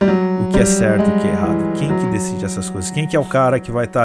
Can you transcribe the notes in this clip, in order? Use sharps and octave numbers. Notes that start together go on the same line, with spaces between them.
G3
F#3
G3
G#3
E3
F#3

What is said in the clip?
o que é certo, o que é errado? Quem que decide essas coisas? Quem que é o cara que vai estar tá